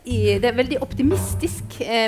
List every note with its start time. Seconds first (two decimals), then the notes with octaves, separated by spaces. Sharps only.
0.10 G2
0.37 F#2
0.64 F#2
0.77 F#2
0.90 G2
1.04 F#2
1.11 G2
1.17 F#2
1.30 F#2
1.44 G2
1.57 A2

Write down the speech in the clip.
i, det er veldig optimistisk eh,